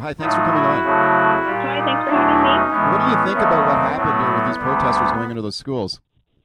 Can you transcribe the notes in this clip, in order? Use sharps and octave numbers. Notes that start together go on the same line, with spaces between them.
A2 F#3 A3 D#4 F4
E4 F#4
F2 C#3 F#3 A3
A#2 G3 F4 G4
D#4 F4
E2 B2 F#3 A3 D4 E4
C#4 D#4
A2 E3 G#3 B3 C#4
D#2 D#3 F#3 A3
C4
A2 F#3 A3 B3
D2 D3 G3
B3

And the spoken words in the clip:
Hi, thanks for coming on. Hi, thanks for having me. What do you think about what happened here with these protesters going into those schools?